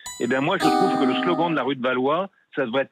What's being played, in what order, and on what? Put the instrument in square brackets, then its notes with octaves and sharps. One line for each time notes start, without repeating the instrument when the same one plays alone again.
[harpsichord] B5
[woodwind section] D#3 B3 C4 [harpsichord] D#4 G4 F#5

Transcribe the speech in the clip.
Eh bien moi, je trouve que le slogan de la rue de Valois, ça devrait